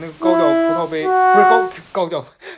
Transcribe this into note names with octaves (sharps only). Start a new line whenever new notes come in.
E4
F#4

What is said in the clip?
那个高脚葡萄杯不是高高脚